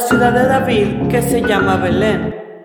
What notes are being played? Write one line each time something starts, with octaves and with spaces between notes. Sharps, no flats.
C#2 B2 G#3 F6
F#6
G#2 F3 A3 D4 F4
C#2 B2 A3 C#4
C#2 C#3 F3
F2 C#3 F#3 B3
F#6
G#1 F#2 C#3 F6
D2 C#3 F3 A3 C#4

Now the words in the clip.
ciudad de David que se llama Belén